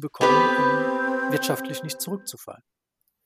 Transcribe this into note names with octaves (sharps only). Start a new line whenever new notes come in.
B3 C4 G4 B4